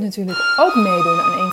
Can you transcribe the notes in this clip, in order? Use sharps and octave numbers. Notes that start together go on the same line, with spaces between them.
F6
D#6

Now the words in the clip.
natuurlijk ook meedoen aan een